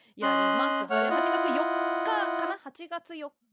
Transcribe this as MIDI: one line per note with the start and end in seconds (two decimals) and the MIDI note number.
0.23 0.81 61
0.23 0.81 75
0.23 0.81 84
0.23 0.81 90
0.90 1.09 57
0.90 1.09 73
0.90 1.09 78
0.90 1.09 89
1.10 2.50 64
1.10 2.50 65
1.10 2.50 75
1.10 2.50 78